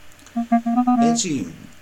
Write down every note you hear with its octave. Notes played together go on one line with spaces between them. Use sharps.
A#3
A#3
A#3
B3
B3
A#3